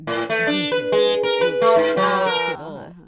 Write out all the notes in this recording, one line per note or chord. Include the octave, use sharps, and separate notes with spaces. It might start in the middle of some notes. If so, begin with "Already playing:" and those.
A2
A3
D4
B4
G#3
A#4
B4
A3
G#2
F#3
A#4